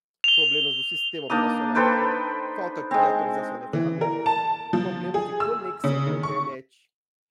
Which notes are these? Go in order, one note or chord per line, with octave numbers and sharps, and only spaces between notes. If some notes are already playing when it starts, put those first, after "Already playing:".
F7 G7
A#3 D4 D#4 D#6
A4 B4 C5 G5
G#3 C4
E3
A#4
A5
F3
G#4
E6
C#3
D#3
C#6